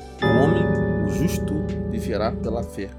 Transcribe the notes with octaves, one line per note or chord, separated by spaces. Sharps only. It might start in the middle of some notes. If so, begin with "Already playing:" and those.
A1 D#2 F#3 G3 G#4 A6